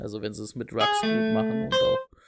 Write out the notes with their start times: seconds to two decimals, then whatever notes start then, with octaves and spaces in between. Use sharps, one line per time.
0.81 G#4
1.03 A3
1.72 C5